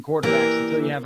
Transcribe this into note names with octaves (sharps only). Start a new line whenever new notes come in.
E3 A#3 G4 A#4 D5